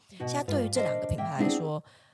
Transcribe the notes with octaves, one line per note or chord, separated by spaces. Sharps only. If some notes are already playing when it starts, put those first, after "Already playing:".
B2 F#4 B4
G2 F4 B4 G#5
D4 A#4 C5 D#5 E5
A#3 E5 G5
B3 C4 D4 E4 G#4 C5